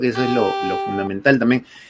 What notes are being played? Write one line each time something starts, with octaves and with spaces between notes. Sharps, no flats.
G4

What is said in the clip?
que eso es lo, lo fundamental también.